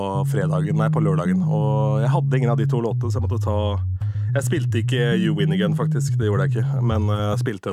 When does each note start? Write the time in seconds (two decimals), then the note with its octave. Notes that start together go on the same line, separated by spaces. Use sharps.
0.15 C#3
0.42 D#3
0.70 D#3
1.25 F#3
1.43 D#3
1.62 C#3
2.91 B2
3.05 G#2
3.19 F#2
3.32 G#2
3.46 F#2
4.01 G#2
4.15 G#2
4.29 B2
4.43 B2
4.57 B2
4.71 G#2
4.84 B2
4.98 C#3
5.12 F#3
5.25 D#3
5.40 D#3
5.53 F#3
5.67 D#3
5.81 D#3
5.95 C#3
6.09 B2
6.22 G#2
6.36 C#3
6.50 B2
6.64 C#3
6.78 B2
6.91 F#2
7.05 G#2
7.19 G#2
7.33 B2